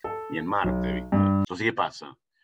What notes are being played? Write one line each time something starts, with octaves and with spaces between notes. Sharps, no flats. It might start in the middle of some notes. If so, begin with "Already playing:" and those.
A4
B1
G2